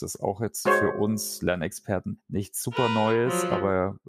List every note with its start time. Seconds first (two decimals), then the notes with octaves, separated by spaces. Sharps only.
0.65 G#3 F#4 C5 C#5
2.73 A#4 B4
3.26 F3 F#3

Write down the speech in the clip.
Das ist auch jetzt für uns Lernexperten nichts super Neues, aber